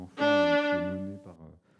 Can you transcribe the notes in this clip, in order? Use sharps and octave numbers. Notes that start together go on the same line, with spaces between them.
D4